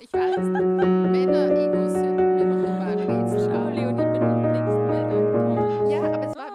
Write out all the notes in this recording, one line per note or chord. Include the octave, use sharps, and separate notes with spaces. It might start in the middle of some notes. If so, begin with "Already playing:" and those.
F#4
F#3
F#3
F#3
F#3
D4
D4
F#3
F#4
F#4
F#3
F#3
G#3
A#2
G#3
A#2
A#2
D#4
A#2
D#4
G#3
D#4
G#3
A#2
G#4
G#3
D#4